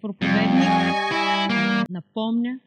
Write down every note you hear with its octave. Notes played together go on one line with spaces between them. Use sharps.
F2 C3 G3
D#5 G#5 C#6
E4
E3 A#3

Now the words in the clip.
проповедник напомня,